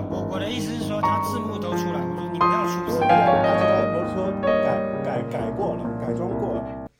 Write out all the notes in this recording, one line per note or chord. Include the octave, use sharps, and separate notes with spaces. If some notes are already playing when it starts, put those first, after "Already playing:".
Already playing: G#1 G2
G#1
D#3
D#3
G#1
G2 A#5 C#6
G#3
G#3
F3
F3
F3
F3 C6 D#6
F3
G#1
G5
F3 F5 G#5
C#5 F5
G#1
D#5
G#2 C#5
D#5
A#3
D#2
G3
C#5
A#3 D#5
G3
C#3
A#2
C2
F3
A#2
A#2
C2
C2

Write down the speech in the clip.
我我的意思是说，他字幕都出来。我说你不要出字幕。因为那辆阿吉拉摩托车改改改过了，改装过了，